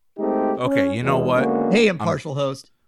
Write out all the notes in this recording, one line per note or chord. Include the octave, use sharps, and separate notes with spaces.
G#3 A3 C4 D#4 G4
C#4
E2 B2 E3 G#3
D3 G#3 A#3 B3 C#4 F#4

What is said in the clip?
Okay, you know what? Hey, impartial host.